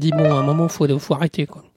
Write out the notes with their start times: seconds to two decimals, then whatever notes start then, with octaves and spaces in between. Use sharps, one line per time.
0.12 E5
0.18 D5
0.25 D#5
0.31 D6